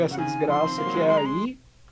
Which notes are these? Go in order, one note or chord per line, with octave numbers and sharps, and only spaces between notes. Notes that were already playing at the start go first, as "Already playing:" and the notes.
Already playing: C3
C#3 F#5
D#3 G#5
F3 C6
C4
A#3
F#3
G#3
G#3 C6
A#5
C6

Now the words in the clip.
essa desgraça que é aí,